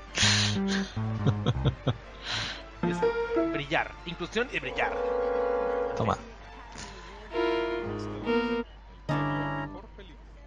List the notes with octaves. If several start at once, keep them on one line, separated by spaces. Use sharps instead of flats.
G#2
G3
A2
G#2
C2
F3
A#4
E4
A#3 C4 C#4 A4 B4
E4 F4 A#4
G#2
A#3 B3 A#4
G2 D3 C#4 D4 E4 D#5 A#5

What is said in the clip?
es brillar, inclusión y brillar. Toma. Más adelante, el premio a mejor película.